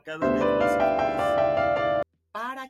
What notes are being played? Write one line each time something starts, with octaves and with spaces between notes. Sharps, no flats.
D2 D3 G3 B3 C5 E5
B4 D5
D5 F5
E5 G5
E5 G5
D5 F5
E5 G5
D5 F5
D5 F5